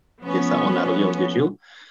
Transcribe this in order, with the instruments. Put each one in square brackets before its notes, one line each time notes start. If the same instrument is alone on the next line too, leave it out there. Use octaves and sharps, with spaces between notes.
[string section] F3 A3 B3 C#4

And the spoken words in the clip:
kde sa on narodil, kde žil.